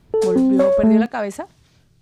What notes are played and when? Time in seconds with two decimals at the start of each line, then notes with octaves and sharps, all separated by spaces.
0.14 A4
0.36 C4
0.59 C#5
0.83 A3